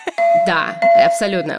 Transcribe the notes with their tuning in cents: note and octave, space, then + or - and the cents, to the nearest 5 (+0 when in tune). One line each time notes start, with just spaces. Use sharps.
F5 -45
F5 -45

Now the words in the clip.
Да, абсолютно.